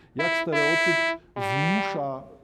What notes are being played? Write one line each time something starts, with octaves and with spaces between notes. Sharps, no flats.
E4
E4
G3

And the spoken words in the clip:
Jak stereotyp zmusza